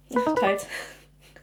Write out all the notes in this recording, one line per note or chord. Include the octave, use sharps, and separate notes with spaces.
B4
D#4
B4
D5